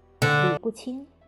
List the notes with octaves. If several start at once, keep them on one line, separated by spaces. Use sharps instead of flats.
D3